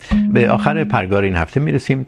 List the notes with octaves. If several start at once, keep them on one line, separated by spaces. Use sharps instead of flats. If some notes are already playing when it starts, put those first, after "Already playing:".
G#3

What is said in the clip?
به آخر پرگار این هفته میرسیم.